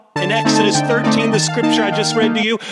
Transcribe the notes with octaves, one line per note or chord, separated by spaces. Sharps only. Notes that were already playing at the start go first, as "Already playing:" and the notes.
D3 A5
A5
A3 C4 D#4
A5
D3 G5
D#5
A3 C4 D#4 D5
D#5
D#3 A5
F5
A#3 D#4 A5
G5
D#3 F5
F5
A#3 D#4